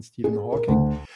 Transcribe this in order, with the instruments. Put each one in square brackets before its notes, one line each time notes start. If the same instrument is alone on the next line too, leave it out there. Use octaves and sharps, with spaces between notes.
[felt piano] G#4
A#4
D2